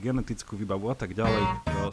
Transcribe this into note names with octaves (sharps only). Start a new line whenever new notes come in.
A#1 F#3 G3 A#3
D#2 C#3 D#4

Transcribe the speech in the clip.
genetickú výbavu a tak ďalej. E,